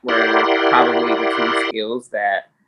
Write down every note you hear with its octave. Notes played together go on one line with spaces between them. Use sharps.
E4 G4 A#4 D5 F#5 C6